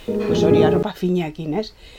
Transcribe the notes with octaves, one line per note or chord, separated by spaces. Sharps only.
G#3 A#4
G#4
F2
G#4
D3 G#4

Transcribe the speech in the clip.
pues hori, arropa finakin, ez?